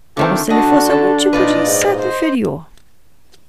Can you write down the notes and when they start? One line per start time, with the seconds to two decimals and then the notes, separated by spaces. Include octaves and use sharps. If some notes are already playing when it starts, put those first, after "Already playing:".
0.17 D3 D#3 F3 A3 C4
0.50 D3 D4 F#4 D#5 A5
0.90 A4
1.33 A#2 F4 B4 D5 D#5
1.66 G#2
1.99 C5 D#5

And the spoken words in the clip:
como se ele fosse algum tipo de inseto inferior.